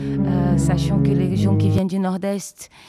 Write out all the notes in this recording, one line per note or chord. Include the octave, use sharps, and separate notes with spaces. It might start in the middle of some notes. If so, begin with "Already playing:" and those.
Already playing: C#2 C#3
G3
E3
C#3
G#1 G#2 D#3